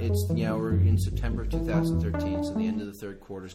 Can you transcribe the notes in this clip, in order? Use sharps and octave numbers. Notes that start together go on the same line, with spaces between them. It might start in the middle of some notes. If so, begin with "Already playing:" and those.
Already playing: F#2
G#3
E3
E3
F#2
G#1
G#1
G#1
E3
E3
E2
D4
D4
A3